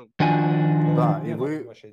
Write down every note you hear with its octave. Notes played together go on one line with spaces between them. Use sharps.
D#3 F3 D4 F#4 G#5